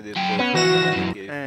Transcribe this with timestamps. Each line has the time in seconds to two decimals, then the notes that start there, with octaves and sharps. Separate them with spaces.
0.17 F#2 G5
0.39 B3 C#4
0.54 E3 F3 F#4 A#6 E7
0.93 F#2 E3